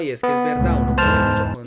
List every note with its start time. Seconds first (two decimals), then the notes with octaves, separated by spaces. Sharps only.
0.23 B3
0.56 C#2 A2
0.98 E2 G#2 C5 A5 F6